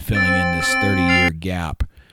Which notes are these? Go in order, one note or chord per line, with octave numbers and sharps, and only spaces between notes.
C4 E6 A6 D7
C4 E6 A6 D7
F6 A6 C7 F7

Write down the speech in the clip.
filling in this 30 year gap,